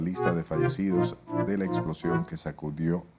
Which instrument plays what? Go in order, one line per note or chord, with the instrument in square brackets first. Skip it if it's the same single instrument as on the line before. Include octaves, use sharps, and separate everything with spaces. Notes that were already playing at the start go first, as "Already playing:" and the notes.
[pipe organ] B2 F#4 G#4
C3 D#3 F4 G4
A#2 F3 D#4 F4
A#2 F3 D4 E4
A#2 F3 D#4 F4
A2 E3 E4 F#4